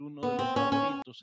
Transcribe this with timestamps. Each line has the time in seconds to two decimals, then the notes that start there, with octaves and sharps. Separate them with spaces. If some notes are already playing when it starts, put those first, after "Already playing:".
0.23 B3
0.39 C4
0.56 C#4
0.72 C#4